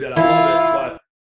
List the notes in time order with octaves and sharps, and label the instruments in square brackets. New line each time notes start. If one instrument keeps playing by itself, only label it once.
[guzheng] E3 [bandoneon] E4 [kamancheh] F4 F5